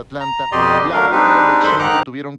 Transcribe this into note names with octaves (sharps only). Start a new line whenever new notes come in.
A#5
F2 B2 G4 D5 D#5 C6
F#3 A3 D4 A#4 F5
G3 G#3 C4 D4 D#4 B4
F#2 G#3 A4 C5 B5 C6
G#2 D#3 D#4 A#5 D6 F#6